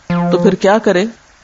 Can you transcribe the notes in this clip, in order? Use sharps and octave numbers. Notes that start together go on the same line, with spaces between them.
F3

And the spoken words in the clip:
تو پھر کیا کرے؟